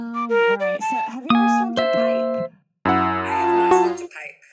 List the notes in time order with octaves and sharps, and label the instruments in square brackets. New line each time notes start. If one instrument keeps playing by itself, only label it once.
[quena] D6
A#4
D5
A5
[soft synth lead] A#3 [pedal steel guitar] G#5 D#6
[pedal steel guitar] C5 E5
[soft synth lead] A#3
[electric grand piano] F#2 E4 F#5 [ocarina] E6
[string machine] F4 [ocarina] A5
[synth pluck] F#4